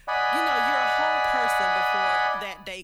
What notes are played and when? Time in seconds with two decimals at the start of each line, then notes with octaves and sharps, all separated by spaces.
0.08 D5 D#5 F#5 G#5 B5